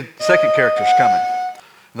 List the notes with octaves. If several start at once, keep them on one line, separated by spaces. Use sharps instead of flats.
D#5
F#5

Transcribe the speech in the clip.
the second character's coming. And